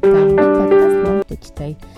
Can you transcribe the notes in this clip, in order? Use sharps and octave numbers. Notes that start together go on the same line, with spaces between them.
G3
D4
G4
G3